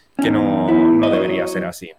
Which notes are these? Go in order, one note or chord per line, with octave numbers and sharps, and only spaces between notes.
C#4
E2 D#4
B3 E4
D#5
F#3 C#5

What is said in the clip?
que no, debería ser así.